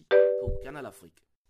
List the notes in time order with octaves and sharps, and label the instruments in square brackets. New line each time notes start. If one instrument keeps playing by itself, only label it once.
[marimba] G4 B4 D5